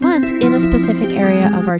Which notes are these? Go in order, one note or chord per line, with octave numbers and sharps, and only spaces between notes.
C4
E4
F3
E4
C4
G4
G#3
G#3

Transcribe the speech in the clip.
months in a specific area of our